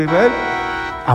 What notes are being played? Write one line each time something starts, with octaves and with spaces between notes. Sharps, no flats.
E4 F#4 A#4 E5 F#5 G5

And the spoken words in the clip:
de Israel, a